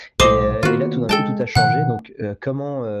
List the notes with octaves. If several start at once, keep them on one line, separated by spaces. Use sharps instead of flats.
B1 A#2 G#3 C5 D#5 D6
D#3 A#3 B3 F4 F#4
G#3 A4 G5 A5
B2 D#3 F3 F#5 F#6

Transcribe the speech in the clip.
Et, euh, là, tout d'un coup, tout a changé. Donc, euh, comment